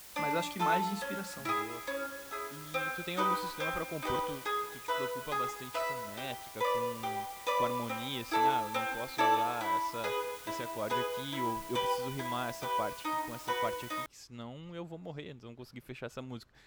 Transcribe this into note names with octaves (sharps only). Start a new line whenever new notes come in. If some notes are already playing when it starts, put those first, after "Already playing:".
D4
F4 A4
C#4
E4 G#4
C#4
E4 G#4
C4
D#4 G4 B4
C4
D#4 G4 B4
G#4
B4 E5
G#4
B4 E5
G4
B4 D5
G4
B4 D5
C4
E4 A4 D5
C4
E4 A4 D5
E4
G#4 B4
E4
G#4 B4
E4
G4 B4
E4
G4 B4
D#4
F#4 B4
D#4